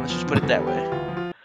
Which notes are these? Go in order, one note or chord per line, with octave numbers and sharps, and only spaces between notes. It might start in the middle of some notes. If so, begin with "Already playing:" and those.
Already playing: E2
F3
D3
E2 A4
G3
G4
E3
D2 F4
F3
F4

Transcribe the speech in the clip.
Let's just put it that way.